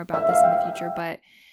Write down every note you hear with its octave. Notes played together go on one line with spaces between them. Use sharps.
E5
F5
G5